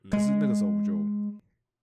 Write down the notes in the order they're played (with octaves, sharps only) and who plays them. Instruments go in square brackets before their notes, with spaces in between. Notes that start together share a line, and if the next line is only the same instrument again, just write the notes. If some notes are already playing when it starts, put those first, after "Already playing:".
[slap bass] G#3